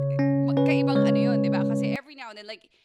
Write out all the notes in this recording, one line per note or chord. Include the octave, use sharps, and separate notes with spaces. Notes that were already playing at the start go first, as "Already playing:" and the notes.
Already playing: C#3 C#5
C#4
C#4 B4
G#3 C#5